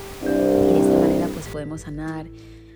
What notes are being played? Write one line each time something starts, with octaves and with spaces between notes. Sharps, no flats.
C2 G2